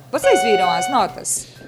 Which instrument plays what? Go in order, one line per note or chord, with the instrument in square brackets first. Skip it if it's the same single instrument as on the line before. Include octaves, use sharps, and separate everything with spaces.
[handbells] C#5 [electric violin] F#5